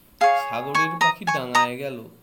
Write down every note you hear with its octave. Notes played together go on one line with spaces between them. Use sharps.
G#4 C#5 F5
G#5 C#6
A#5 D#6
G#5 C#6
A#5 D#6